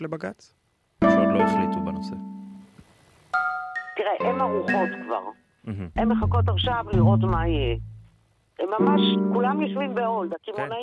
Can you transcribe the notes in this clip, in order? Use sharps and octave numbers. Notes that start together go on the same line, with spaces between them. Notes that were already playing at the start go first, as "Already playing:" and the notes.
G3 A3 C4 E4 D5
A4
F#5 D#6 F6
A#6
F#2 A4 C5
G3 B3 G#6 A#6 E7
A3
F#2
E4
A2
A1
G3 A3 A#3 D4 F#4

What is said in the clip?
לבג"ץ? שעוד לא החליטו בנושא? תראה, הן ערוכות כבר. Mm-hmm. הן מחכות עכשיו לראות מה יהיה. הם ממש, כולם יושבים ב hold, הקמעונאים